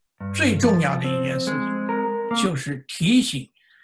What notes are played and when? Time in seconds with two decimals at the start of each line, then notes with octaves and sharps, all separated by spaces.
0.21 G2
0.63 F3
1.04 C4
1.47 G#3
1.89 A#4
2.31 A#3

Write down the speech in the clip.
最重要的一件事情，就是提醒